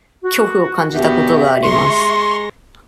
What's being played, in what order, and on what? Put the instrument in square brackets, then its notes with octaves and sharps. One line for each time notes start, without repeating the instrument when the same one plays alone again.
[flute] F#4
[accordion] E2 B2 B3 [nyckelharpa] F#4 G4 [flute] E5
[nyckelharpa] G#3 A#5 [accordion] C6 C#6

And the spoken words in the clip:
恐怖を感じたことがあります。